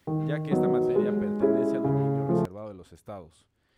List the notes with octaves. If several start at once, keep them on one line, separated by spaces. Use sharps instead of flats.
D#3
F#3 B3 D#4
G#3
C#4 E4 G#4
C#3
F3 A3